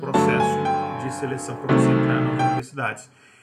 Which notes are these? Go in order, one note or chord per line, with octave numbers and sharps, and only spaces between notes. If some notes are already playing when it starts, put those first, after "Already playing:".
G2 D3 F#3 A3 A5
G#5
G5
C2 C3 D#3 F#3 A3
G5